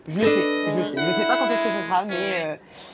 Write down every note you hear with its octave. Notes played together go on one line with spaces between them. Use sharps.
D4 A4 B4 D#5
G#3
E4 F#5
G#3
E3 C#4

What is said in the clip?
Je le sais, je le sais. Je sais pas quand est-ce que ce sera, mais euh,